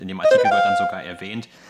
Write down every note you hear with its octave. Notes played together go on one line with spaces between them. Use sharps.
D#5
C5
B4
G5
F5